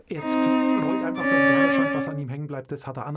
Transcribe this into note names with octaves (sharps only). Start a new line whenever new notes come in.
C4 D#4
C#4 D5